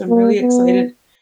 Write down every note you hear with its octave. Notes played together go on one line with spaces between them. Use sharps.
A#3
B3